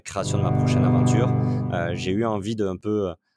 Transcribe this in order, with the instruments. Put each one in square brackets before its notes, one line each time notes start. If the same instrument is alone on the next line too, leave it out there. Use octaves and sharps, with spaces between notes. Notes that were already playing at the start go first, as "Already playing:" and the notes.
[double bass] G1 B2